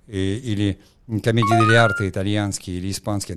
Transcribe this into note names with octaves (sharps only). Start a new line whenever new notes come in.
C#6
F5
D#6
F#6
F6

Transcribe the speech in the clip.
И, или комедии Дель Арте итальянские или испанские.